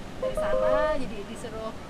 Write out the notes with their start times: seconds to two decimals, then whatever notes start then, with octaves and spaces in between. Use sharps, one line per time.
0.23 C5
0.37 D#5
0.53 C5
0.62 D#5
0.72 D#5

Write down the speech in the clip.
dari sana jadi disuruh